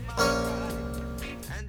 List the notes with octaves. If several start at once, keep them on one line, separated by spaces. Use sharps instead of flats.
A#1 A#3 C#4 C#5 G#5